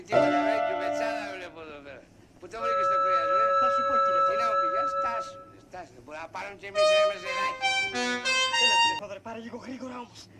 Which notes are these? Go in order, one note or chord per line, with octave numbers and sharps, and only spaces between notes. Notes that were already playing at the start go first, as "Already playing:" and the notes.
D4 E5 F5
C#5 E6
D#5
C5
G5
B3
C5
A#5